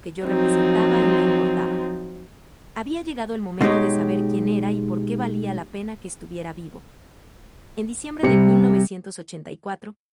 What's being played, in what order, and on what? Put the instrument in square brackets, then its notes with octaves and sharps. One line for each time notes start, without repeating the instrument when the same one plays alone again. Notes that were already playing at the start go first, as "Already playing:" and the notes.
[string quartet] F3 F#3 C4 D#4
[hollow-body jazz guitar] B2 G#3 D#4 G4 C#5
[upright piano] C3 C#7 [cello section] G3